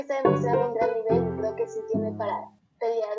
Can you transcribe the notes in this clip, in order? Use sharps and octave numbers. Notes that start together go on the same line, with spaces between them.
G2 D3 F#3 B4 C#5
A#4 C5
A4 B4
F2 C3 F3 G4 A4
G#2 F3 G#3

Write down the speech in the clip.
está demostrando un gran nivel y creo que sí tiene para pelear